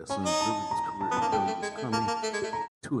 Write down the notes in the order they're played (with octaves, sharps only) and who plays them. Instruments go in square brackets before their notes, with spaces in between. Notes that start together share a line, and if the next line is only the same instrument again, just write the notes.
[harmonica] C#4 [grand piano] G#5
[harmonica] D#4
[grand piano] A5
A#5
A5
[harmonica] B3
[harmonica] A#3 [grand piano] A5
[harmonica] A3 [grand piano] G5
[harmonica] A3
G#3
A3
[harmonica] A#3 [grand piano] A5
[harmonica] A#3
A3
G#3
A3
[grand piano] A#5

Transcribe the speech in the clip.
assumed Rivers' career in Philly was coming to